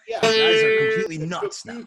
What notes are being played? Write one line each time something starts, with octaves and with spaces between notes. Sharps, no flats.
A3